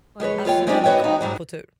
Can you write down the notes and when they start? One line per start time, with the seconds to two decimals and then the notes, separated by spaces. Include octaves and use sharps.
0.20 G#3 G#4 B4 C#5
0.45 D#2 F4 C#5 G5
0.67 G#3 C4 C#4 D#4 G4 D5
0.84 F#4 B4 C#5 D#5 G5
1.04 D#4
1.21 G#2 F#3 G3